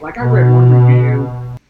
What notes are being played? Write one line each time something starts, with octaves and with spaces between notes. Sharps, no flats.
B2